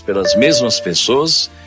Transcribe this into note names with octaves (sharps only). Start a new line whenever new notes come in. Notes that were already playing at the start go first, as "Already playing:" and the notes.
D5